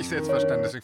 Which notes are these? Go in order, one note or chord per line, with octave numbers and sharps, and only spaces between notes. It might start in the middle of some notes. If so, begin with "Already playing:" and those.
Already playing: F2
D#3
C#5
D#3